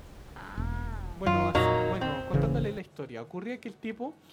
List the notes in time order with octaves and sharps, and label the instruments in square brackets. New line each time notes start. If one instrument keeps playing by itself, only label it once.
[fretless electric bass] E1
[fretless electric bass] F#2 F#3 [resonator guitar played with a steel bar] F4
[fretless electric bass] F2 A#2 [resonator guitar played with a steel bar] F#3 A#3 D#4
[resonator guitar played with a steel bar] C4
[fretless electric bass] G#1 C#3 E3